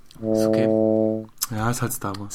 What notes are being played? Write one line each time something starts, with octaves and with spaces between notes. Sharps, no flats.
A2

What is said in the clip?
Ist okay. Ja, ist halt Star Wars.